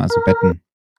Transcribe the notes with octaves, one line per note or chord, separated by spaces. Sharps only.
A#4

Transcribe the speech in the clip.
Also Betten.